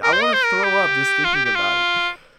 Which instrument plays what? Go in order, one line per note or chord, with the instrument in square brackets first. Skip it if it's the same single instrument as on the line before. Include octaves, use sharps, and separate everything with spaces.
[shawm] A#4
C5
D#5
C5
A#4
G4
F4
G4
G4
F4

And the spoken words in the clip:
I want to throw up just thinking about it.